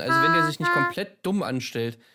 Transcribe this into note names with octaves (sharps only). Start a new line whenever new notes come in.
E4
F4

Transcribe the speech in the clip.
Also wenn der sich nicht komplett dumm anstellt,